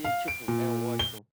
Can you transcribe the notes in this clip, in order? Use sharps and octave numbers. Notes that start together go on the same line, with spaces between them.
F5
D7
A#2
G7